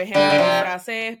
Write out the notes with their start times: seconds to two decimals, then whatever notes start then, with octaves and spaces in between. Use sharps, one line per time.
0.14 D3 G3
0.30 D3
0.38 C3 F3